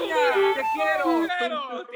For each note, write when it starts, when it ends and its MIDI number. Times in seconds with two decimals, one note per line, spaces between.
0.15 0.30 71
0.34 0.51 67
0.61 0.75 81
0.78 0.98 75
1.04 1.24 64